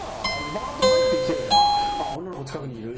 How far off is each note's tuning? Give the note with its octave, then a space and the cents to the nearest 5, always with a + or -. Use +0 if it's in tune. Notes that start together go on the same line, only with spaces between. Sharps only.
C6 -15
C5 -25
G#5 -20